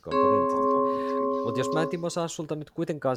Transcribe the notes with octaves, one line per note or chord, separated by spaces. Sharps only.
C4 G#4 C#5 C6 C#6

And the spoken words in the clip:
komponentit. komponentit Mutta jos mä en Timo saa sulta nyt kuitenkaan